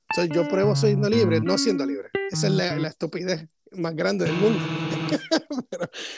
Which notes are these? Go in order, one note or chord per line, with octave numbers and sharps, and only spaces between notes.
A5
D4
C#3
A2
C#4
G4
D#3
D3
D#3 E3